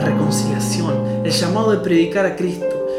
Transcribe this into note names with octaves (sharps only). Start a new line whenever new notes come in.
A#2 G#3 C#4 G#4